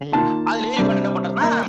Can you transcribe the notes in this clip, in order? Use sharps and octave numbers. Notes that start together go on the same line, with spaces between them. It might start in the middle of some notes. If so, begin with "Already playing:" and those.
D#3 A#3 F4 A5
C3 G3 D4
D#3 A#3 D#4 A#5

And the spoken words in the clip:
அதுல ஏறி கொண்டு என்ன பண்றதுன்னா